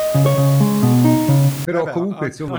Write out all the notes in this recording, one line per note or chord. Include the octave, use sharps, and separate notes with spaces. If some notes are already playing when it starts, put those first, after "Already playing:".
Already playing: D#5
C#3
C#5
C#3
G#3
B2
D#4
C#3